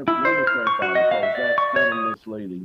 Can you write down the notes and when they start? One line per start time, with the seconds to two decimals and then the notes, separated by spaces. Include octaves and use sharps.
0.08 E4
0.25 C5
0.47 F6
0.67 C#6
0.82 F#4
0.95 D#5
1.11 F5
1.23 E5
1.35 D5
1.58 C#6
1.76 C#5
1.92 D#6